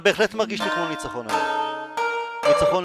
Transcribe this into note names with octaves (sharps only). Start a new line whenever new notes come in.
D#4 F4
C#3 D#4 A4
A#4
E3 D5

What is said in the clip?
בהחלט מרגיש לי כמו ניצחון היום. ניצחון